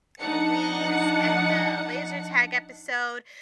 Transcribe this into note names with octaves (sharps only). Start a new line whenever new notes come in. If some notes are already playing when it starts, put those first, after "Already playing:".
F3 D4 D#4 F#5 A5 C#7